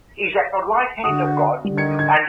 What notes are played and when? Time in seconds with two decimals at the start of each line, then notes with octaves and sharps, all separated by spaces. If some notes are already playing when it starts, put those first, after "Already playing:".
1.04 D3 F#4 D#6
1.64 D3 G3
1.78 D#3 G#6 C#7
1.99 G#6